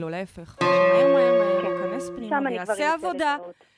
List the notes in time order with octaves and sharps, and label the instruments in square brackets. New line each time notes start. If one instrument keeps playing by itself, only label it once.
[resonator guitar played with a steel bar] F3 [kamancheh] C#5